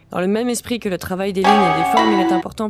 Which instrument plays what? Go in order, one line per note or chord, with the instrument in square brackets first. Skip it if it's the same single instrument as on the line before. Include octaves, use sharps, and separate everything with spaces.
[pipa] C#4 G4 G#4 [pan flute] F#5
[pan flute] E4 [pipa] F#4 B5